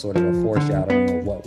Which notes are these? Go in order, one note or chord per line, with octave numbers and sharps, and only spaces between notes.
F3
D3
B3